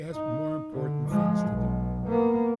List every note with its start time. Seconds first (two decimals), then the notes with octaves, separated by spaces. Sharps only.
0.14 D#4
0.73 D3
1.10 F3 G#3
1.51 B1
2.07 A#3 B3